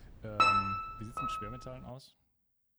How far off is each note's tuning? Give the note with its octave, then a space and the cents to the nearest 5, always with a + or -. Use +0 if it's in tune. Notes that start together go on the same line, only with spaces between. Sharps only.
E6 +0
E6 -40